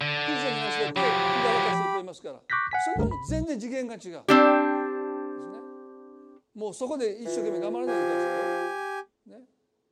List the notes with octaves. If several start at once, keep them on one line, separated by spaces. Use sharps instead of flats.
D3
F3 F#3 G4 B5
C#6 D6 F#6 G6 A#6 B6
F#5 G#5 B6
G1 C#2 G2 A3 A#4
B5
B1
C4 D4 G4
E3 F4
F3 G4 G#5